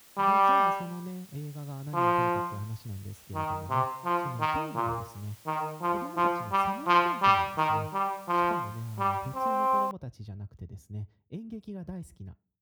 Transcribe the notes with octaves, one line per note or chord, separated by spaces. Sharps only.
G3
F3
D#3
C3
F3
D#3
A#2
D#3
F3
F3
G3
F3
G3
D#3
G3
F3
G3
C4